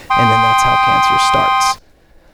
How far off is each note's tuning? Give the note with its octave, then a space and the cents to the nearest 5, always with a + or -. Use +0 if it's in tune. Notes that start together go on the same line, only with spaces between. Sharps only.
G5 +0 C6 +0 D#6 +0